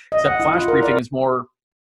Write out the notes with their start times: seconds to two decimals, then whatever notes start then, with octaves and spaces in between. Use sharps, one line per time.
0.12 D#5
0.25 F#5
0.40 E4
0.53 F4
0.68 A#4
0.83 D5